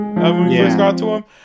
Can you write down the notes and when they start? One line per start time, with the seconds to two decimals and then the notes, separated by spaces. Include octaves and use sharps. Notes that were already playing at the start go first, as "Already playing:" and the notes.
Already playing: G#3
0.16 F3
0.62 C4